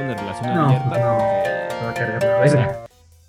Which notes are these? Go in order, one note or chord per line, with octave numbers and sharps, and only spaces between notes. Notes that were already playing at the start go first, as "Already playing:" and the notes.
Already playing: F3
A#3
D#3
A#3
G3
D#4
F3
A#3
F3
G3
A#2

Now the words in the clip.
una relación No, abierta pues no. porque Te va a cargar la o verga. sea,